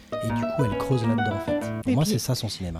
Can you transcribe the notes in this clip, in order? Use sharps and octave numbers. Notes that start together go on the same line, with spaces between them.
D#5
A#2
E5
B4
C#4
G#4
A#3
F#5
E4
D4
A2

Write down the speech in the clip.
Et du coup, elle creuse là-dedans, en fait. Pour moi, c'est ça son cinéma.